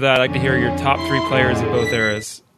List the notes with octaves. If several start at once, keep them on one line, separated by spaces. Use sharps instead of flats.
F2 D3 C#4
E4 C6
F2 A2 D3 G#3
B6